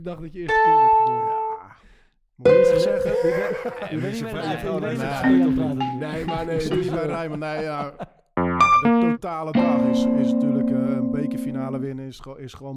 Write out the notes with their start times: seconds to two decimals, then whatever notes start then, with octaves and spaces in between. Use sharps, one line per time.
0.49 A4 A5
2.45 B4 C5
5.24 C4
5.80 G#5
6.28 G#5
6.71 F#4
8.37 F2
8.61 D6
8.85 A#3
9.55 A#3 C4 C5 D5 A5